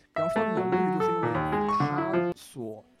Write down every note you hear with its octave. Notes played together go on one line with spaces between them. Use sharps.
E5
A3
F#3
F#3
A4
A#2
D#2
G#3
C#6
D3
E4
F3